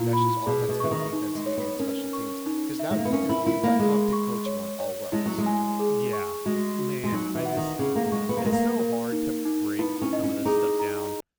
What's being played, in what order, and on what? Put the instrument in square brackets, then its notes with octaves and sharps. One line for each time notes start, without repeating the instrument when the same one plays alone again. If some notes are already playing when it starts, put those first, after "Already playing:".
Already playing: [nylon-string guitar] A#2 [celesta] E4
[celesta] B5
[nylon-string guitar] B2 [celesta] G#4
[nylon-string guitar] B2
[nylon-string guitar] E3 [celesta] C#6
[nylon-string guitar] D#3
[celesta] D#4
[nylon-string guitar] G#3
[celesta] C#5
[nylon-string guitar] B3
[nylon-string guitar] C#4 [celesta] A#4
[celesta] C#6
D#4
E5
[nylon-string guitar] G#3
A#3
B3
[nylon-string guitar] C#4 [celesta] A#4
[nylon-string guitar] E4
[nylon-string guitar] E4 [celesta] B5
[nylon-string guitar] A#3
[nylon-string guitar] G#3 [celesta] G#4
[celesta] C#6
C#5
C#5
[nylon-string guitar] G#3 [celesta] E4
[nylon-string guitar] F#3
G#3
[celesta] G#5
G#4
C#6
[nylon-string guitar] G#3 [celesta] F#4
[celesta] F#4
[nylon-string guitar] G#3
[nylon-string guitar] F#3 [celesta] D#4
[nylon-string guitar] E3
[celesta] F#5
[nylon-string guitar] D#3
[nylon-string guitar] C#3 [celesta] G#4
[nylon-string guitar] A#3
A#3
[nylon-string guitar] G#3 [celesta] C#6
[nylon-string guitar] B3
A#3
[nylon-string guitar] G#3 [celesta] A#4
[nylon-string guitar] A#3
[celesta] A#4
D#4
D#4
[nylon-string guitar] B3 [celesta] E4
[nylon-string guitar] C#4
[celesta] D#5
[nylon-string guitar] C#4
[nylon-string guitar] D#4 [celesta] G#4
[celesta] A#5